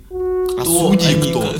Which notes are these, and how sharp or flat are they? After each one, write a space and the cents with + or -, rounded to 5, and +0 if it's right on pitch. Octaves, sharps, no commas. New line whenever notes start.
F#4 -10
E3 +30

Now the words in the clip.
А Кто судьи они? кто?